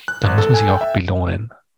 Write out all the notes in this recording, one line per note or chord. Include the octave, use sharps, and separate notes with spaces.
F#6
G#1
A4
G#5
G5
E5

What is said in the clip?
dann muss man sich auch belohnen.